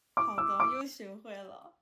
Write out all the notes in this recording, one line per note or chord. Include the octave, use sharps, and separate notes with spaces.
D6
E6
D6